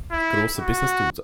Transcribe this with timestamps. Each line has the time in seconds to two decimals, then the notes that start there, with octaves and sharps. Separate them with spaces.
0.12 E4
0.58 F#4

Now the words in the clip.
grosser Business-Dude.